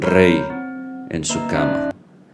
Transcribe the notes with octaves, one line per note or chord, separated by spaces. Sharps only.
C#5 A#5 B5 C#6 F6 G6
C4
A#3 B4 D#5 E5 A#5
C#4 D#4 D5 E5 C6 F#6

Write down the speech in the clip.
rey en su cama.